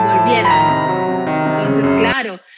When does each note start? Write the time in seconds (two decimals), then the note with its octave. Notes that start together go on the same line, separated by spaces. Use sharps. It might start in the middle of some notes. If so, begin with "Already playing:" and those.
Already playing: A2 A5
0.13 F3
0.32 A2
0.45 B5
0.50 D#3 A#5
0.69 C3
0.89 F#3
1.08 C3
1.27 D#3
1.46 C3
1.64 C#3
1.83 F#2